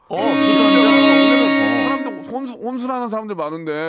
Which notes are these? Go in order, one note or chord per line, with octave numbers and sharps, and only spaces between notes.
C#4 D#4